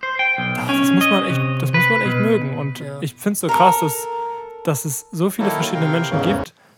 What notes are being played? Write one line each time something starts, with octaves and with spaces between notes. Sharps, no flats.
C5
G5
B1
C#4
D#5
C3
B4
B2
A4 A#4
D#3 F#3 A#3 D#4 E4 A4
C3 A#4 F5 G5
E2 G#2 C#3 E3 C#4